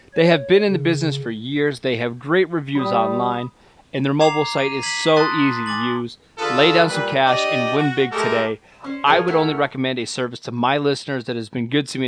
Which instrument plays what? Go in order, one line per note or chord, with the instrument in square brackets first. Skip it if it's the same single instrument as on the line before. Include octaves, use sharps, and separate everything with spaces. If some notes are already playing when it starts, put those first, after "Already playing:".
[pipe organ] C#5
C#3
[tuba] G3 [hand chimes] B5 D#6
[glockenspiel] A#5 D6 G#6 C7 E7 F7
D#7
G#6 B6 F#7
A5 C6 D#6 F#6 A6
G#5 D6 A6 F#7
[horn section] D3 F4 G#4 A4 B4
A#2 G3 B4
D4 G4 D5 D#5
F#4
G#3 A3 G4 A4 A#4
[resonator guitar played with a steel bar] C#4 C5
F3 G#4 A#4 C#5
A3 E4 F#4 A4 A#4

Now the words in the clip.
They have been in the business for years. They have great reviews online, and their mobile site is so easy to use lay down some cash, and win big today. I would only recommend a service to my listeners that has been good to me